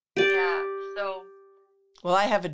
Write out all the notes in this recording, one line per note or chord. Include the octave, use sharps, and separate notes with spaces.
G4 D5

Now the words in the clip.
Yeah. So Well, I have a Yeah.